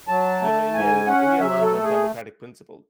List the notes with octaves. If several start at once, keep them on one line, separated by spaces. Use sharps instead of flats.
F#3 A5
A3
G#2 G#5
C#4 F#5
F#3 E5
A4
A3
G#4